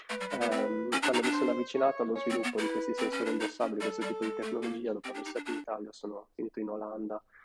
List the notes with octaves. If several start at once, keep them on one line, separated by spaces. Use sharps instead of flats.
A3 B4
G3
G#3
B3
C4
C#4
D4
D#4
D4
C5
C#5
C#5
C4
B3
E4 B4
C4
C#4
D4
D#4
C#4
G3 A4
G3
G#3
A3
A#3
C4 G4
D4
D#4
D4
D4